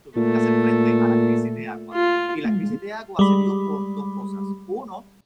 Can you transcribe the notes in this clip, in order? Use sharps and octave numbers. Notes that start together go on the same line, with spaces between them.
A#2 A3
F4
G3 G#3 B5